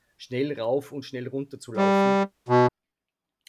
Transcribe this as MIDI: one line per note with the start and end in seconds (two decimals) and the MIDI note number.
1.77 2.23 55
2.49 2.66 47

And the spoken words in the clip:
schnell rauf und schnell runter zu laufen.